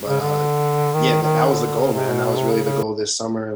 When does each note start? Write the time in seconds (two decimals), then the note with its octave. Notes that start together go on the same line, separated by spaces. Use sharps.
0.08 C#3
0.21 D3
0.94 D#3
1.22 D#3
1.50 D3
1.79 C#3
1.93 C3
2.07 B2
2.36 C3
2.51 C#3
2.64 C#3